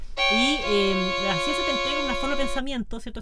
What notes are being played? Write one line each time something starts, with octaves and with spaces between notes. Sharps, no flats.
C#5 G5
F4 C#5